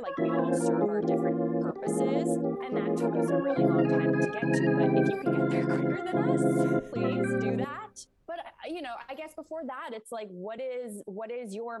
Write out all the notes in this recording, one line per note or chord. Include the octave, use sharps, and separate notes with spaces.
C#5
E3 A#3 C#4 E4 F4 E5
C#5
C4 C5
A#3 A#4
G#3 G#4
E3 A#3 C#4 F4 G4
G4
E3 G#3 A#3 C#4 F4 G#4
F4
G4
E3 G#3 A#3 C#4 F4 G#4
A#4
G#4
A#3 A#4
C#4 C#5
G5
C#3 E3 G#3 C4 E4 F4 F5
A#5
G#4 G#5
G#4 G#5
C#3 E3 G#3 C4 E4 G#5
A#5
G#4 G#5
G4 G5
C#3 E3 G#3 C4 E4 F4 F5
C#3 E3 G#3 C4 E4
A#2 G3 C4 F4 F5
E5
F4 F5
G4 G5